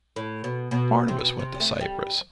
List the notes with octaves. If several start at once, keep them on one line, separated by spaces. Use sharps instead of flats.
A2
B2
B2
C3
B2
C3
G3
A3
G3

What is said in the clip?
Barnabas went to Cyprus.